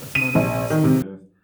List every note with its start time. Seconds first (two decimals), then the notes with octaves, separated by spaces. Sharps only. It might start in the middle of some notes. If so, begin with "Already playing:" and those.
0.15 D#7
0.35 A#1
0.70 D#3
0.84 C3